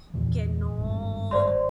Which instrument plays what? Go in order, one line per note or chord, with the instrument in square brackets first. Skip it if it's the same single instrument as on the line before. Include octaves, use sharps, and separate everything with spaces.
[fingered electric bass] E2 A#2 E3
G#1 G2
[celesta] C5 D5 C6